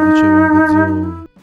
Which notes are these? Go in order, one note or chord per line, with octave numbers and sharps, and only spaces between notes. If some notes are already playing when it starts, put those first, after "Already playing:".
Already playing: D#4
D#4
E4